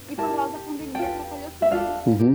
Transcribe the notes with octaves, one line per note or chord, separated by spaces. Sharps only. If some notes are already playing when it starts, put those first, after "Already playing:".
E4 G4 A#4 A5
F4 A4 G5
E5
D4 F4 A4 F5